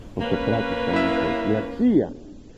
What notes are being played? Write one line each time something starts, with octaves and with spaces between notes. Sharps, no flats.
A#3 C#4 B4
E4 E5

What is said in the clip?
Ο Σοκράτης όμως έχει αξία.